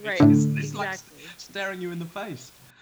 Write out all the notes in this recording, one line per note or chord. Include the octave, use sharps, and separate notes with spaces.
A2 D3